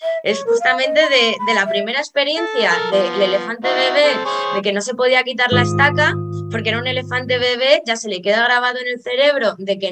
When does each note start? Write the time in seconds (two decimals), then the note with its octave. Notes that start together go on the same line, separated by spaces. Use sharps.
0.01 E5
0.27 C#5
0.46 A#4
0.59 F5
0.82 D#5
1.02 C6
1.38 B5
1.65 E5
2.37 A4
2.70 A4 A#4
2.92 F3 B3
3.64 D#4 E4 F#4
4.04 C4 A4
4.25 G#4 C5 C#5
5.52 G#2 D#3 F4 D#6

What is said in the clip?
es justamente de, de, la primera experiencia del elefante bebé, de que no se podía quitar la estaca, porque era un elefante bebé, ya se le queda grabado en el cerebro de que